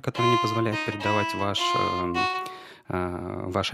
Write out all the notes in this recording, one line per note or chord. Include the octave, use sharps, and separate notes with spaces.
F4
D#4
E4
F4
F#4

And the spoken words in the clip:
которое не позволяет передавать ваш ваш